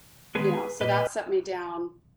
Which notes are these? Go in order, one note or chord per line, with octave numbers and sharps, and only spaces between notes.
D#3 G#3 B3 G#4 B4
A#2 A#3 B4 D#5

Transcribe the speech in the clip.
you know, so that set me down